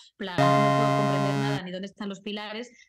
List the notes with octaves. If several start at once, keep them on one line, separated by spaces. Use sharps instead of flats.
C#3 D#5 F5 C6